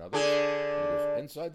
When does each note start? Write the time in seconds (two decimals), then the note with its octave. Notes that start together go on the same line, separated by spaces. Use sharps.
0.13 D3 D4 G#4